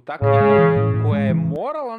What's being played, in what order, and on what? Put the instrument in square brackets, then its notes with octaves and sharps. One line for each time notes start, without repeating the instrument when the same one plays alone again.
[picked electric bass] A2 [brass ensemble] C#3
[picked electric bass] G#3
E3
A2
A2
G#3
E3